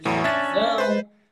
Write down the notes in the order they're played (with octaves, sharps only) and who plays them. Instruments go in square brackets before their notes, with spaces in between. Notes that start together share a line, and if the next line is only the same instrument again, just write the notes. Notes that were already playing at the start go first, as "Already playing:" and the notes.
[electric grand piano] E2 A2 [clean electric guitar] E3 F#3
[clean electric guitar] C#4 D4 [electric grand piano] E5 A6
[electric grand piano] B4 C5